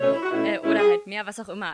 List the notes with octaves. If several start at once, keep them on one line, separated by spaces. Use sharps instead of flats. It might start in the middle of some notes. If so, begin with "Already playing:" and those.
B2 A3 C#4 C#5
E4
F#4
B2 A3 C#4 E4
B2 A3 C#4 E4
G#4